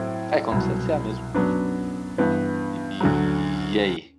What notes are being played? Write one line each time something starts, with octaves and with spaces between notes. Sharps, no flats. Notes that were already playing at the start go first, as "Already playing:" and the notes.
Already playing: A2 F#3 C4 E4
C2 B2 F#3
F#2 F#3 B3 D4
G2 E3 B3
D2 D3 F#3